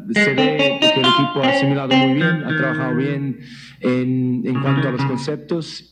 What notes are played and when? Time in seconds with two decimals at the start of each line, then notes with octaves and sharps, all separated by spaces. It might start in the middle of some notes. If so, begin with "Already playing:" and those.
0.16 G#3
0.38 C4
0.59 C#4
0.82 D#4
1.04 F4
1.43 C4
1.48 C#4
1.91 C4
2.21 F3
2.50 D#3
4.55 C#3
4.67 C#3
4.77 D#3
4.99 C#3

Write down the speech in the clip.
se ve que el equipo ha asimilado muy bien, ha trabajado bien en, en cuanto a los conceptos